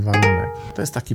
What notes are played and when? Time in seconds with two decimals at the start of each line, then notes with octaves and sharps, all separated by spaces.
0.14 G#4
0.22 A#4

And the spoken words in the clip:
warunek. To jest taki